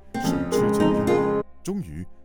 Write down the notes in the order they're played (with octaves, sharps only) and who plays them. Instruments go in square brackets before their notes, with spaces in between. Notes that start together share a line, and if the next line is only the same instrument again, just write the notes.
[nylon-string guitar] C4
[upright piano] F2 [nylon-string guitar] C#4
[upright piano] C#3 G#3
[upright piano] F2 [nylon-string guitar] D#4
[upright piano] C#3 G#3 [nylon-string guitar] F4